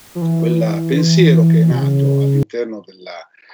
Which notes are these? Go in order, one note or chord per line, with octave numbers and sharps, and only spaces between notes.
F3
E3
C3
C#3